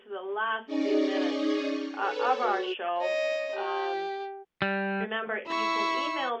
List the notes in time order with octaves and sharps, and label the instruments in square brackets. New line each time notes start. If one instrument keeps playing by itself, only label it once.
[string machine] C#4 D#4 G#4 D5 D#5 C#6
A4 B4 C#5
F#4
[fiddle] C#5 D#5
G4
[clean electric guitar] G3
[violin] E4 [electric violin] C#6 E6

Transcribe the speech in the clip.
to the last few minutes uh, of our show. Um, remember, you can email